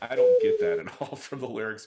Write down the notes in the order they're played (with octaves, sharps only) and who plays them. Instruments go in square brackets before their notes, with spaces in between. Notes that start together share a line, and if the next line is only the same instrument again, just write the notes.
[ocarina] B4
A4
G#4